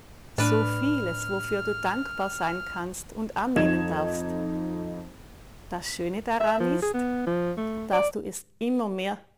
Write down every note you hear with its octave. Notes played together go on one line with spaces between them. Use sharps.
A2 D4 B4 F6
F2 D#4 G#6 E7
E5
F3
G#4
B3
F3
A3
D5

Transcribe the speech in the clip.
So vieles, wofür du dankbar sein kannst und annehmen darfst. Das Schöne daran ist, dass du es immer mehr,